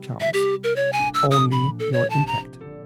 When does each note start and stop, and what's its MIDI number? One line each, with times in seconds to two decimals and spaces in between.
0.21 0.29 76
0.34 0.55 67
0.64 0.76 70
0.76 0.91 73
0.93 1.09 80
1.14 1.25 88
1.31 1.45 87
1.52 1.70 83
1.79 1.92 69
1.93 2.09 73
2.10 2.26 81
2.27 2.38 82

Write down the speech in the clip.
counts, only your impact.